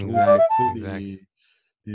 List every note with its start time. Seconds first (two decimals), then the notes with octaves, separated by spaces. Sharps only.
0.13 F5
0.25 D5
0.37 E5
0.49 A5